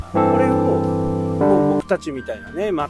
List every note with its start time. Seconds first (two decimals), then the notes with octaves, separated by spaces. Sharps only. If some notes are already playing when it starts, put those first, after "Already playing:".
0.14 G2 E3 C4 A4
1.41 D3 G3 D4